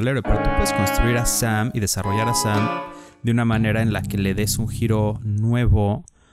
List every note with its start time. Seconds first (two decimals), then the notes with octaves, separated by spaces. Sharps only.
0.25 G#2 D3 D#3 C#4
2.04 A#1 C#3 G#4 B5
2.54 F3 D4 C#5
3.53 G1 C2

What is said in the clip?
el héroe, pero tú puedes construir a Sam y desarrollar a Sam de una manera en la que le des un giro nuevo,